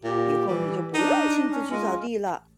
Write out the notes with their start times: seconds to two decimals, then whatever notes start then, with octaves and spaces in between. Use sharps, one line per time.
0.04 A#2 G4
0.48 E3 G3
0.94 D4 D#4
1.51 C#4
1.71 G#3 F4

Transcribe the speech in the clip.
以后你就不用亲自去扫地了。”